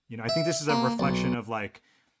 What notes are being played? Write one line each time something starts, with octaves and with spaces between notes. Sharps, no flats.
E5
A#3
B1